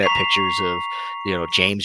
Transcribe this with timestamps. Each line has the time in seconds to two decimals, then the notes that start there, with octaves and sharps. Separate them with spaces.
0.03 A#5 C#6 B6 C7 F7